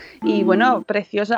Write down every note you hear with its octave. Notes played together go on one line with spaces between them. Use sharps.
A3 E4 F4